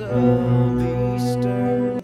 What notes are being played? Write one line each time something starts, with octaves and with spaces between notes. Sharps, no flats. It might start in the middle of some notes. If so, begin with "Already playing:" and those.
Already playing: A#1
B2 B3
B2 B3
B1 B2
G#1 G#2